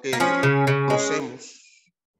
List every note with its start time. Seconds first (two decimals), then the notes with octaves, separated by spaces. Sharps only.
0.13 A#3
0.20 F3 C#4
0.43 C#3
0.67 C#3
0.90 G#3